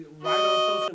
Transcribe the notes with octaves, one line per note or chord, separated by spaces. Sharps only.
F#4 D#5